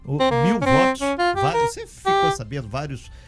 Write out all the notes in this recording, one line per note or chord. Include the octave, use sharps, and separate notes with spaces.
C4
A#3
C#4
C4
C#4
F4
G4
A#4
G4